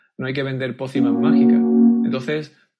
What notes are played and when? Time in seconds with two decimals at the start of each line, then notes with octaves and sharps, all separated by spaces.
0.95 A#3 C#4 F#4